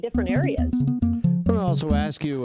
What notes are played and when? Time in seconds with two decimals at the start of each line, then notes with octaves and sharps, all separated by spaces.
0.14 D#2 B3
0.29 B3
0.36 C#3
0.43 C#4
0.58 D#2 B3
0.73 B3
0.80 C#3
0.87 B3
1.02 F2 A#3
1.24 C#3 F3
1.46 F2 F#3
1.67 C#3
1.90 D#2 G#3